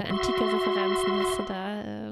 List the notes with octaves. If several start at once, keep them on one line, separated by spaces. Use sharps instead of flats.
F#4 E5 C6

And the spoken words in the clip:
Auge. antike Referenzen hast du da.